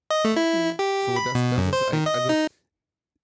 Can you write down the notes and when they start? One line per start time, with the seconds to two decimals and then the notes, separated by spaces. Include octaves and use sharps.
0.11 D#5
0.25 A3
0.37 E4
0.79 G4
1.16 B5
1.35 B2
1.58 F#2
1.73 C5
1.93 D#3
2.06 D#5
2.29 D#4